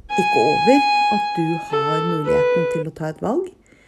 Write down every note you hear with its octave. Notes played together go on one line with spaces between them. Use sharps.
G#5
A4
B4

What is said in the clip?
ikke over at du har muligheten til å ta et valg.